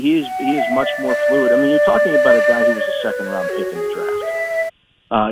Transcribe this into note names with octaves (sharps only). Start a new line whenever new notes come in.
F#5
F#5
E5
D5
D5
C#5
B4
C#5
F#4
G#4
G#4
E5